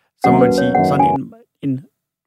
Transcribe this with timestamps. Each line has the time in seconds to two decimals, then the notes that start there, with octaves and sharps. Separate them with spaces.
0.24 D#2 D#3 F#3 C#4 F#5
0.41 B4
0.58 C#5
0.75 F#2 D#3 A#3 F#5
0.99 G#5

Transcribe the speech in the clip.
så må man sige, sådan en, en